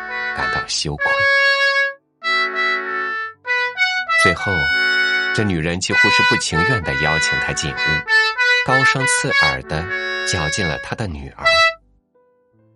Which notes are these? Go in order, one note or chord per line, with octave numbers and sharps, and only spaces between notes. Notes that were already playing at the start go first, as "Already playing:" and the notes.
Already playing: A3 F#4
B4
A4
C#5
A3 C#4 F#4 E5
E5
A4
B4
F#5
E5
F#5
A3 C#4 F#4
B4
A4
B4
A3 F#4
B4
A4
B4
A4
B4
C#5
A3 F#4
C#5
E5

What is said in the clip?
感到羞愧。最后，这女人几乎是不情愿的邀请他进屋，高声刺耳的叫进了他的女儿。